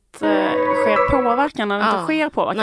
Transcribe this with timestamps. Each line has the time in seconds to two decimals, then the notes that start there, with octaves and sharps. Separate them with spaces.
0.23 D#4 B4 C#5
0.96 D6 E6 B6